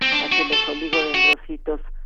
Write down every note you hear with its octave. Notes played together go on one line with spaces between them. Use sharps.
C4
D4
F#4
A4
G4
F#4